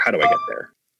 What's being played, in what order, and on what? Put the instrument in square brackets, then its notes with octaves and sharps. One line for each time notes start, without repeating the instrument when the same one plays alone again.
[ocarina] F5 [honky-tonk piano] D6